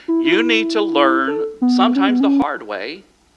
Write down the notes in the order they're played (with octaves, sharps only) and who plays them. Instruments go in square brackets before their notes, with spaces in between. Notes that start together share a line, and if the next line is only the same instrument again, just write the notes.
[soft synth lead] E4
E4
A4
B3
C#4
B3
C#4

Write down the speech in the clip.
you need to learn, sometimes the hard way,